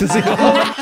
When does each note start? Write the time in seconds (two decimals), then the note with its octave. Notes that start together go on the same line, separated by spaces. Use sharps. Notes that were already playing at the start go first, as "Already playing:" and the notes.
0.10 F3
0.38 A3 C#4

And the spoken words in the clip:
Sí.